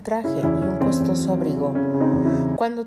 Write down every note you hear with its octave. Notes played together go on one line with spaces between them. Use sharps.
C#3 C#4 E4
E2 C#4 E4
E2 C#4
E2 C4
E2
F#3
F#3
C#3
C#3 C#4
C#3
C4 D#4
E2
C#4 E4
C#3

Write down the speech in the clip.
traje y un costoso abrigo. Cuando